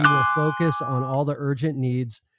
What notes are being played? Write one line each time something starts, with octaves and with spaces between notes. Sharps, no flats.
G#5 C6 D6 F#6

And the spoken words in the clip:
he will focus on all the urgent needs,